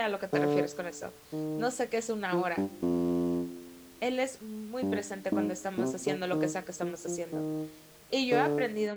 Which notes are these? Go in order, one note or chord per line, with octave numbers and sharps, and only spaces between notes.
D3
D#3
F3
G2
F2
G2
G#2
A#2
C3
D3
D#3
F3
F3
D#3
D3